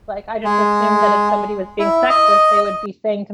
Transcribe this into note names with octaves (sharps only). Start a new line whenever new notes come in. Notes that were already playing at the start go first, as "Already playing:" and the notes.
G#3
E4
D#5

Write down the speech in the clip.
Like I just assumed that if somebody was being sexist, they would be saying to